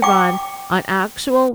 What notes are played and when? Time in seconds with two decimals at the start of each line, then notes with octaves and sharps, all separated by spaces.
0.02 G5 D6